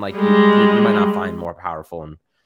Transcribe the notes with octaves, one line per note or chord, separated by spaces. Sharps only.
G3 G#3